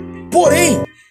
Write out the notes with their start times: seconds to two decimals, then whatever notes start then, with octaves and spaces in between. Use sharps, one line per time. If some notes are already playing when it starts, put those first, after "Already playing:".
Already playing: F2 F3
0.45 F#2 C#3 F#3 B4 D5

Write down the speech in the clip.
Porém,